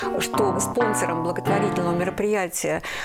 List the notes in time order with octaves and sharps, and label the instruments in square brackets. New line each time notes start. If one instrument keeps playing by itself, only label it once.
[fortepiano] A#3 F#4 [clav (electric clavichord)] G4
[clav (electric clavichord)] G2 C3
B2 B3 D4
[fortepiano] G#2 D3 F3